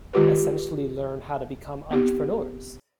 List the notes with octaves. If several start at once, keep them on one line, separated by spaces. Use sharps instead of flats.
D#3 G#3 F4 G4 A#4 B4
B3 C4 D#4 G4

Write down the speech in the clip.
essentially learn how to become entrepreneurs.